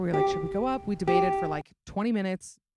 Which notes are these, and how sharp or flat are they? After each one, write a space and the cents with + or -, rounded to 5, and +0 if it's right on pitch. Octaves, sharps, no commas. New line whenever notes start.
G4 +0
G4 -5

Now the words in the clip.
We were like, should we go up? We debated for like 20 minutes,